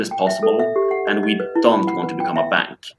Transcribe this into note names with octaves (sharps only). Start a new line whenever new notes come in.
G5
E5
A4
E5
G4
F#5
D#5
D#5
B4
E4
B5
F#5
B4
G5
E5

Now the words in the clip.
as possible, and we don't want to become a bank